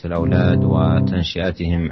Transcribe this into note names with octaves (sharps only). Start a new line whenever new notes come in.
G2 C3